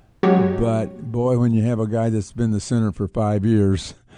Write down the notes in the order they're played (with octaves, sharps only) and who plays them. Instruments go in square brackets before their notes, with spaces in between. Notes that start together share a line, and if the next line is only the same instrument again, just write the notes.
[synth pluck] F#3 G#3 C#4 F#4 G4 C#5